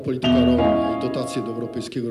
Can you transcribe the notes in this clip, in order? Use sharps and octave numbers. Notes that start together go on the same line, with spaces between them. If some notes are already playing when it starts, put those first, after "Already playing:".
E2 B2 E5 F7 G7
C#4 E4 D#5 F5 G#5